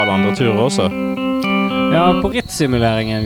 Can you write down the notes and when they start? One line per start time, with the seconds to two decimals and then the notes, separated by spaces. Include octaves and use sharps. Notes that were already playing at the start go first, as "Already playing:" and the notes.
Already playing: F#5
0.11 G3
0.37 G3
0.64 G3
0.91 C4
1.17 C4
1.44 G3 D5
1.70 C4
1.97 F#3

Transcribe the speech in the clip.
alle andre turer også. Ja, på rittsimuleringen